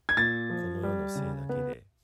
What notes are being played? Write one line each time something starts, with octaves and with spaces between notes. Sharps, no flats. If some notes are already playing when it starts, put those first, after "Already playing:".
G#6
A#2 A6
F3
G3
C#3
B3